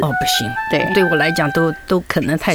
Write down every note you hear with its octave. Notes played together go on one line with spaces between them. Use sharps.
F#5
G5
A5
A5
A5
G5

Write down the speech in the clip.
哦，不行，对，对我来讲都都可能太。